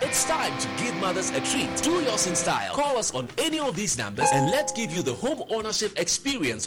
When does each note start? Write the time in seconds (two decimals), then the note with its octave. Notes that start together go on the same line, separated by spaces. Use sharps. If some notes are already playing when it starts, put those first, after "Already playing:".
0.04 E3 C4
4.21 C5 G#5 A5